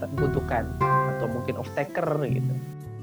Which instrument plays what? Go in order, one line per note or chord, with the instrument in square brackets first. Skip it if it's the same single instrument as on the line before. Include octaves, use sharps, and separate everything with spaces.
[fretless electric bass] D#1 D#3 D4 [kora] F#4
[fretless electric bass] C#3 [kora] F4 G4 C5
[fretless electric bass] C3 A3 C4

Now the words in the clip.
butuhkan atau mungkin off taker gitu.